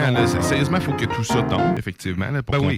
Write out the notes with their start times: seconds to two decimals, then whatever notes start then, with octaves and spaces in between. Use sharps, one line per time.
0.14 G1 F2 D3 F3 F4 F5
0.43 D#4 D#5
0.91 G#4 G#5
1.10 A#4 A#5
1.29 D2 C3 D#3 A#4 A#5
1.58 F4 F5